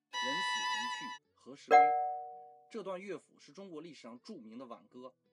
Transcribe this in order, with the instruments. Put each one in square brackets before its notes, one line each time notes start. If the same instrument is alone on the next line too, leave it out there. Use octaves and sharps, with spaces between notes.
[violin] A5 B5
[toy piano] A#4 D5 F#5